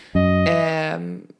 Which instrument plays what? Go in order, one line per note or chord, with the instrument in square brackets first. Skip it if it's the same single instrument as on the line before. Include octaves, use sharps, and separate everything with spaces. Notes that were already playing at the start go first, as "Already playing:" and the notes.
[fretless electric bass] F#2 [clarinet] D#5